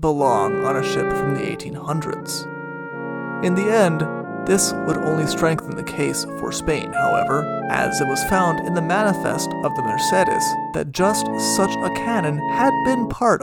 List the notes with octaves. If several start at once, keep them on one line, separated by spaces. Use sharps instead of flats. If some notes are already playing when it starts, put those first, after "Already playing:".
C#3 E3 G3 G4
D3 F3 C#4 A4
A4
A#4
C#3 F3 A#3 C#4
A2 E3 G3 C#4 F4
E3 A3 C#4 A#4
C#5
A4
C#3 F3 A3 F5
E5
G5
E3 G3 C#4 A5
A5
A5
A#5
C#3 E3 A3 D4 A5
A2 E3 A3 C#4 A5
A#5
C#3 E3 A3 C#4 A#5